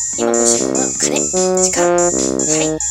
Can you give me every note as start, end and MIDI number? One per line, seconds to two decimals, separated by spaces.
0.19 0.57 46
0.59 0.86 36
1.02 1.23 38
1.34 1.65 54
1.77 2.12 53
2.12 2.45 36
2.47 2.75 51